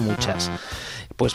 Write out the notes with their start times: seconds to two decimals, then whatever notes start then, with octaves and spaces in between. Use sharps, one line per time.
0.09 F3
0.18 B2
0.26 G2
0.35 F2